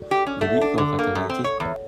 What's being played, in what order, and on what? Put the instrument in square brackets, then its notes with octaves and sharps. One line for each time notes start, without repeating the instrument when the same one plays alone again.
[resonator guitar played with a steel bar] G4
C#4
A3
D4
D3
A#3
F#2
C4
C#5
E2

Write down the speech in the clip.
Jadi kalau kata Kak Icis